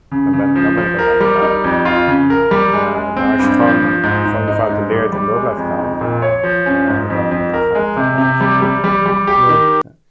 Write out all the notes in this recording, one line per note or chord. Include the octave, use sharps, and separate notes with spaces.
C#3
C#3
F3
F3
A#4
G3
D#4
F2
F4
C#3
A#4
G3
G#3
G#3
C4
G2
F3
F3
G#2
G#2
D#4
G#2
G3
G3
G#3
F2
D#4
A#2
C#5
F3
C#4
G#2
F2
F2
A#4
G#3
C3
C3
G3
G3
G3
G3
G4
D#3